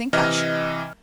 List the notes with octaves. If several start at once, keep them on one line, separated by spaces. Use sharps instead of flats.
C3 E3 D#5 F6